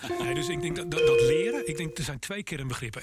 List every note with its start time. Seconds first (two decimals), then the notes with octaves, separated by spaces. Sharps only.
0.10 F4 F5
0.96 F4 A#4 B4 D#7 G7